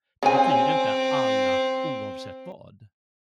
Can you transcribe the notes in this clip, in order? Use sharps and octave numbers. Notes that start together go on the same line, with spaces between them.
C#3 C4 G#5